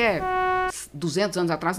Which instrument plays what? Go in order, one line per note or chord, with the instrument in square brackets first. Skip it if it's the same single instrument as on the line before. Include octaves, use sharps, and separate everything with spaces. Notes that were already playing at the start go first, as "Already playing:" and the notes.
[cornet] F#4